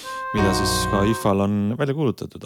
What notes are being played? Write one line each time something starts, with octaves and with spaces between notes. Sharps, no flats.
C5
A#1 F#2 F#3 D#4 F#4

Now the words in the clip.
mida siis ka IFA-l on välja kuulutatud.